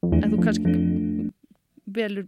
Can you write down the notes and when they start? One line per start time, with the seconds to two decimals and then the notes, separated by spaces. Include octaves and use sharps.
0.03 F2
0.12 E2 F3 A3 D4
0.38 F2
0.65 F2 F3 A3 D4